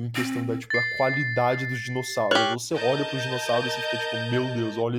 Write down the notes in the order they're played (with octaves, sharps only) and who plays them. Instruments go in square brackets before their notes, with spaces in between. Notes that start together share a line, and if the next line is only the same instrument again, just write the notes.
[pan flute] C4
[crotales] A6 C7
[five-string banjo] G4 C#5 [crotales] F6 F#6 F#7
[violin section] A#4 D#5 A5 G6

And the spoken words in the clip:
em questão da, tipo, da qualidade dos dinossauros. Você olha para os dinossauros e fica tipo, meu Deus, olha